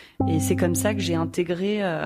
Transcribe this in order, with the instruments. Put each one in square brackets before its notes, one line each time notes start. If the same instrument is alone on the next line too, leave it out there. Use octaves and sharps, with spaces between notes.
[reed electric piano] G2 [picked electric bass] C4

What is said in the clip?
Et c'est comme ça que j'ai intégré